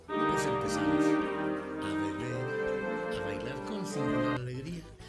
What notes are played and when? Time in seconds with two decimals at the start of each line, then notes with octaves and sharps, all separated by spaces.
0.11 D3 G3 A#3 D4 D#4 G4
0.66 D#3 A#3 D4 D#4 G4
1.20 D#3 G3 C4
1.75 G3 C4 D#4
2.29 D3 G3 C4 A4 C5
2.84 F3 A#3 D4
3.39 G3 D4
3.93 D3 A3 D4 C5 D#5